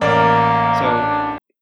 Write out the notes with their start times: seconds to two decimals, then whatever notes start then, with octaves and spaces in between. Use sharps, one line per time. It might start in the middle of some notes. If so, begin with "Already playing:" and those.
0.01 A1 A#3 A#4 D5
0.83 D4